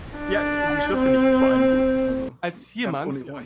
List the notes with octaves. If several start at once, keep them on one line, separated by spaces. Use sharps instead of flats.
D4
C4